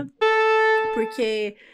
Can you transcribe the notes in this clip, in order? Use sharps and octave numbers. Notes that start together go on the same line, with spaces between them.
A4